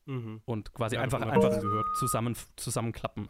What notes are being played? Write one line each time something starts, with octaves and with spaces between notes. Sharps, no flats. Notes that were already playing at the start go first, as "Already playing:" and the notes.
G3 A#4 D#5
D#6